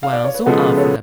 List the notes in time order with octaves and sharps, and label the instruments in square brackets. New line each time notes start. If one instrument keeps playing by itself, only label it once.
[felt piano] F5
D5
C#5
B4
[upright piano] C#3 F3 G#3 B3 [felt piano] F#4 A4
[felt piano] A4 C#5